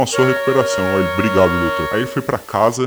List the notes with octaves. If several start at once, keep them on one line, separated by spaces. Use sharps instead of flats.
A#4 C#5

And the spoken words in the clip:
a sua recuperação. Olha, obrigado, doutor. Aí ele foi para casa,